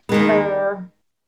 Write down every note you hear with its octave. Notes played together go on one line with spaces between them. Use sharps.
D#2 D#3 G#3 B3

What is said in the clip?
Iya. uh,